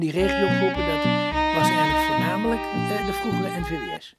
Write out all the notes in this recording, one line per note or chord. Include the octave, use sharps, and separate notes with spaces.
C2 C#4
B2 F#3 B3
C2 D4
B2 F#3 B3
C2 D#4
B2 F#3 B3
C2
B2 F#3 B3
A#1 G4
A#2 F3 A#3 D4
A#1
A#2 F3 A#3 D4
A#1 G#4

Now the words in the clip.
die regiogroepen, dat was eigenlijk voornamelijk uh, de vroegere NVWS.